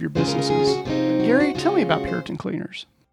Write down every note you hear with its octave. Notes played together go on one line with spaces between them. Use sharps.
C#3 G#3 C#4 F4 C5
A#4
A#4
G#4
F4
F#4
C3 F3 C4 D#4 F4
F#4
F4
F#4
C#3 G#3 C#4 F4 F#4
F#4
C5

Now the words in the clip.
your businesses. Uh, Gary, tell me about Puritan Cleaners.